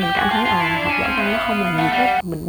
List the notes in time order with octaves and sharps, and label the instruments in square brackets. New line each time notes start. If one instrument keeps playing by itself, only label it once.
[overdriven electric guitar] G4 [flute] G5
[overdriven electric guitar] F#4 [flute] G#5
[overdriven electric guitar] F4 [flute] A5
[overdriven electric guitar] F4 [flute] A5
[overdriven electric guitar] E4
[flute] A5
[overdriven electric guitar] D4
[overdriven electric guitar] C#4 [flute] G#5
[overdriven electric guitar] C4 [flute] F5
[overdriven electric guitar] B3 [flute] E5
[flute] F5
F5
F5
[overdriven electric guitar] A3 [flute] F#5
[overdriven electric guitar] G3